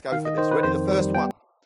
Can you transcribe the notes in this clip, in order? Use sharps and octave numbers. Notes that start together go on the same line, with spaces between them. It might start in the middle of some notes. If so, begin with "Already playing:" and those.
D#3 F5
D#5
D#3 C5
B4
F2 C5
G3
B3 G5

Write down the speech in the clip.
go for this. Ready? The first one.